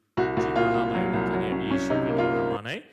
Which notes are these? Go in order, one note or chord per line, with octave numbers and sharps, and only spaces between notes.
C2 F#4
C2 F#4
A#2 F4
C2
F#3
C2
F#3
C#4
C#4
C3 D#4
A#3
F4
A#3